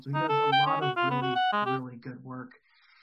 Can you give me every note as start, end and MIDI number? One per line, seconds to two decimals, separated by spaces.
0.14 0.27 63
0.29 0.51 69
0.52 0.63 79
0.66 0.80 61
0.82 0.91 66
0.97 1.07 65
1.10 1.20 59
1.22 1.36 66
1.36 1.49 78
1.53 1.66 56
1.66 1.76 67